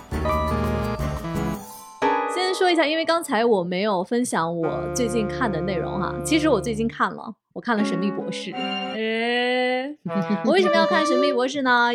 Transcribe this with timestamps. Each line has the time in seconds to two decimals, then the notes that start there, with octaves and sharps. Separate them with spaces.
0.25 D#5 B5 D6
0.51 A#2 G#3
1.24 E3
2.02 C#4 D4 G#4 A#4 B4 D#5
4.63 D2 D3 F3
7.77 G#3 C#4 F#4
8.20 B4
8.53 G3 C4 F#5 F6
10.08 E3
10.64 D5